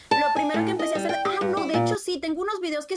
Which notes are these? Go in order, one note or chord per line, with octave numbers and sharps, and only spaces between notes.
A5
G#5
A2
D#5
G3
G5
G4
G2
E4
A#2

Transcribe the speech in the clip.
Lo primero que empecé a hacer, ah, no, de hecho sí, tengo unos videos que